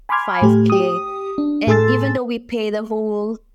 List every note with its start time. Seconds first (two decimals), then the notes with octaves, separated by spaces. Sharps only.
0.09 G#5 B5 C6 D6 F6 G#6
0.42 A2 A3 G4
0.70 G4 D#6
1.38 D4
1.67 A2 G#4 A4 C6 E6 A6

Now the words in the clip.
5K. And even though we pay the whole